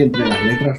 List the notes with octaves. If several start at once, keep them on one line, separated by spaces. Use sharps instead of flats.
B4
D4
A#4
A4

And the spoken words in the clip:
entre las letras